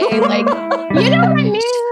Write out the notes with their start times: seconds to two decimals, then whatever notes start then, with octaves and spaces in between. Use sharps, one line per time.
0.12 G#3 A#3
0.52 E4
0.90 C3 G3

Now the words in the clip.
Like you know what I mean?